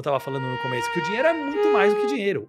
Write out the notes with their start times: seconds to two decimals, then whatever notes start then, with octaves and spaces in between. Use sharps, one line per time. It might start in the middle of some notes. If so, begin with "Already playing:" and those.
0.17 A#4
1.55 G#4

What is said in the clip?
estava falando no começo, que o dinheiro é muito mais do que dinheiro.